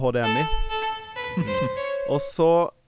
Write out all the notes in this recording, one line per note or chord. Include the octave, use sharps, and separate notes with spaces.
A4
A4
B4
C5
C#5